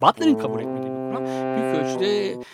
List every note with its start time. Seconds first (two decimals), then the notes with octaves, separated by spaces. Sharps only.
0.17 A2
0.61 C3
1.95 B2